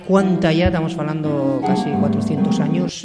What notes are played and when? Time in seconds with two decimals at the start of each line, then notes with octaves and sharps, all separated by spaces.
0.17 F3 G3 E4 F#4
1.24 C#4 D#4 F4
1.62 F#3 G3 D4 G#4 F#5 A5
1.77 A#3
1.90 E2 G#2 G3 A3
2.37 D#3 F#3 G#3 A3 C4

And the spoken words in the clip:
cuanta ya, estamos hablando casi 400 años,